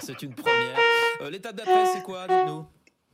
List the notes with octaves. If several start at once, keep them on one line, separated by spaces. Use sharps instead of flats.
A#4
A#4
F#4
F#4